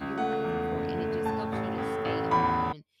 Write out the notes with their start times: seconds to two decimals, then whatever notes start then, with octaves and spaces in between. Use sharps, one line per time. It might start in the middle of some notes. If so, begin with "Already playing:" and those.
Already playing: C#2
0.18 A3 F#5
0.44 E2
0.72 F#1
0.98 A3
1.25 A2 A5
1.52 A1
1.78 A2
2.05 A1
2.31 E2 B5